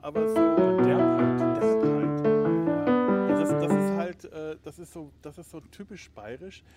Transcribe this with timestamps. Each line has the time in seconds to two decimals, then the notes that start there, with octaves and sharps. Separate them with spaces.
0.15 A3
0.36 E4
0.57 F#3
0.78 B2
0.99 E4
1.19 B2
1.40 E4
1.61 A3
1.83 D3
2.03 D3
2.24 A3
2.45 E3
2.66 D4
2.87 B3
3.08 G3
3.29 D4
3.49 D3
3.70 G3